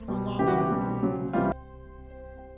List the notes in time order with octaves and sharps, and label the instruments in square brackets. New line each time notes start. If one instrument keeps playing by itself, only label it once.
[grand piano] B2 G3
C#3 E3 G3 G4
F#4
G4
B2 G3
C#3 F#3
C3 E3 G3 F4